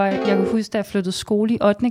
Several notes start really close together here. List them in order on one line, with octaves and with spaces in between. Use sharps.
C4 F#4 A3 G#4 A#4